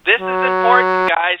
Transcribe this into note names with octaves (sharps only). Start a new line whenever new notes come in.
F#3